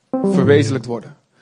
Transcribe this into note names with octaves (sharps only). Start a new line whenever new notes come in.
C4
G3
F#3
A2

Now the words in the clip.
verwezenlijkt worden.